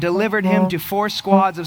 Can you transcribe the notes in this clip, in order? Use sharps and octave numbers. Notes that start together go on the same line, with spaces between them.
G3
F#3
G3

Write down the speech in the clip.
delivered him to four squads of